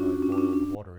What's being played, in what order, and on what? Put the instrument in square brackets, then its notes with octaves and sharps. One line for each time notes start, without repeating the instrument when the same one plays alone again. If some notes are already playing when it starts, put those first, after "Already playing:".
Already playing: [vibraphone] C#4 D4 F4 F#4
C#4
D4
C#4
D4